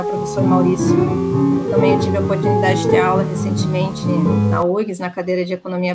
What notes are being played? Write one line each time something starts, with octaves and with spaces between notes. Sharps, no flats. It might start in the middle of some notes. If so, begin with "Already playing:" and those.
Already playing: G#4
D2
C3
F3
D2
E4
D3 F#3 F4
F#4
F2 G4
C#3 F3
E2 G4
A#4
C3 E3 A4
G#4
F#2 G4
D#3 F#3
A2 G#4
E3
A#4
D#2 A4
D#3 F#3
G#2
D#3 F#3
D2
D3 F3
G#2 B4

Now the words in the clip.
O professor Maurício também eu tive a oportunidade de ter aula recentemente na URGS, na cadeira de Economia